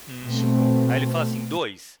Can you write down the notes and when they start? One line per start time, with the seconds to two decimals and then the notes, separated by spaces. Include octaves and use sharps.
0.24 B2 A3 C4